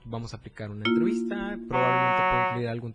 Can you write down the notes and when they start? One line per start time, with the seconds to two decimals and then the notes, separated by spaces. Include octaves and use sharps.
0.85 A#3 E4 F4
1.73 F#3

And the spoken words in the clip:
vamos a aplicar una entrevista, probablemente puedo incluir algún